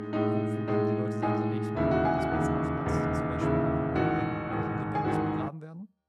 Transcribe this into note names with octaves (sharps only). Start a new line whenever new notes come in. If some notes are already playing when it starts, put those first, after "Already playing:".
Already playing: A2 G#3 D#4
A2 G#3 D#4
A2 G#3 D#4
A2 G#3 D#4 G#4
E1 D#2 C#3 E4
F#4
G#4
F#4
E1 D#2 C#3
E1 D#2 C#3
E1 D#2 C#3 E4
A1 G#2 D#3 F#4
A1 G#2 D#3
G#4
A1 G#2 D#3 F#4